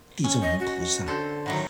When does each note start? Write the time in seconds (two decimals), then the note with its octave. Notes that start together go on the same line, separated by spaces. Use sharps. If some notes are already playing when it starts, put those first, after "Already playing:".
0.24 C#4
0.42 D#5
0.60 F#4
1.07 D3 A4 C5
1.46 A2 D#3 F#3 F#5